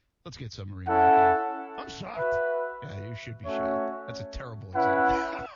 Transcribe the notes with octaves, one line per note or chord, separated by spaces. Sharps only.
C#4 E4 A4 F#5
F#4 B4 E5
A3 C#4 F#4 C#5 E5
C#4 E4 B4 F#5